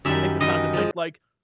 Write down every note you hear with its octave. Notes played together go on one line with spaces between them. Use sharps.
F#2 D#3 G3 E5
F#2 D#3 G3 D#5
F3 G#3